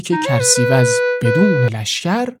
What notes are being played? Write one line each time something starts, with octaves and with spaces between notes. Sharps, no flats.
D#4
C#5
B4
B4
B4